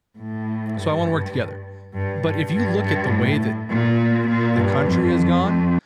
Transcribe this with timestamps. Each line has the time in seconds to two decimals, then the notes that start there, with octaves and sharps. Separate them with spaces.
0.18 A2
0.77 G2
1.94 G2
2.24 G2
2.53 G2
2.82 G2
3.11 A2
3.70 A#2
4.28 A#2
4.58 G2
4.86 F2
5.45 F2